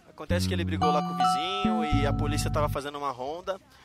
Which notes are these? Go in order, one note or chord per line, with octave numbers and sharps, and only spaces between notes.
F#2
F3 F#5 D6
F#5 E6
A3
G1 A2 C#4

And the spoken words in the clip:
Acontece que ele brigou lá com o vizinho e a polícia tava fazendo uma ronda